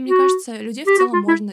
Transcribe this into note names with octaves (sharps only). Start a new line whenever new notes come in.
F#4
G4
F#4
F4
E4